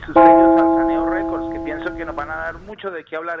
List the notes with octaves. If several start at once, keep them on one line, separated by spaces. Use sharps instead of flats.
E4 C5 E5 G#5 C6 F6